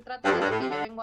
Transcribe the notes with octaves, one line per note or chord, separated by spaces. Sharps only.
G2
F2
G2
A2
C3
D3